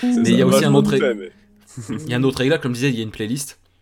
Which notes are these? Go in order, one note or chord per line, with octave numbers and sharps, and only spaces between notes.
B3
A#3
F#3
F#3
G#3
G#3
G#3
D3
D#3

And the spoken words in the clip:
Mais il y a aussi Bah, je un autre- mais- Il y a un autre règle, comme je disais, il y a une playlist.